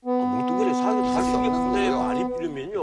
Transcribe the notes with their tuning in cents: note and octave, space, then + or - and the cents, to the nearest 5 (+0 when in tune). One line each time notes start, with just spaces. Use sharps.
B3 +20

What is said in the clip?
아, 뭉뚱그려 수 1개 없는 거고요. 반입 이러면요.